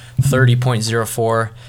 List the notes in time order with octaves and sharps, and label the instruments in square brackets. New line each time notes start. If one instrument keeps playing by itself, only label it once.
[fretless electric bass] C3
C#3
B3
B2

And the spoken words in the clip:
30.04,